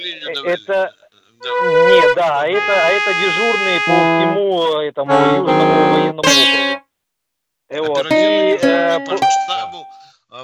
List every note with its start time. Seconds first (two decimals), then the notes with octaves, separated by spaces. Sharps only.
1.40 B4
2.55 G#4
3.88 E3
5.08 D3 C#4
5.46 D#3 F#3 C4 D4 G#4
6.23 C#4 C5
8.11 D#4
8.63 C#4
9.22 G5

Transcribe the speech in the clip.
линию э, давали. Это... Да. Нет, да, а это, а это дежурный по всему этому Южному военному округу. Э, вот. И, э, по штабу э,